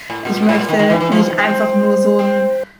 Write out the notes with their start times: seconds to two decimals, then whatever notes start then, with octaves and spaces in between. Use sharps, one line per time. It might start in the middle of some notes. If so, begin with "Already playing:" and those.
0.10 A2
0.25 A#2
0.49 A2
0.58 A#2
0.69 D#3
0.79 D#3
0.90 E3
1.01 E3
1.12 F3
1.38 C4
2.19 C4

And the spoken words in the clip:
Ich möchte nicht einfach nur so ein